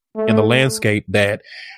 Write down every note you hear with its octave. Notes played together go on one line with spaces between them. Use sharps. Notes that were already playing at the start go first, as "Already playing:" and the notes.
A3